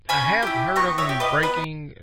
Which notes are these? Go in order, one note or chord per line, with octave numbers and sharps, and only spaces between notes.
C#4 G#5 B5
E4 G4
B3 A#5 C#6
C#5 E5
G4
B4 D#5
B3 B4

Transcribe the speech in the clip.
I have heard of them breaking.